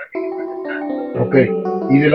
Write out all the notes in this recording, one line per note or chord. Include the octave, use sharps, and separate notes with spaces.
E4 F#4
G5
E4
F#4
D4 E5
G5
C4
B4
F#3 A4
F#3 G5
G3
A4
F#4 C5
E4 C5